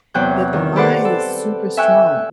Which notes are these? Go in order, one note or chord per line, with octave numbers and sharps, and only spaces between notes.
E2 C3 F#3 G5 F#6 G6
D#3 G3
G4 A4 B4 C5 D5 F#5
A4
E5 G5 G#5 C#6 F#6